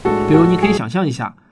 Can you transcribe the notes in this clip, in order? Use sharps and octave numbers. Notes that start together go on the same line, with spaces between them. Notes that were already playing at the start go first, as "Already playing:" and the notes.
A2 G#3 D4 F#4 A4
F#4 A4
G#4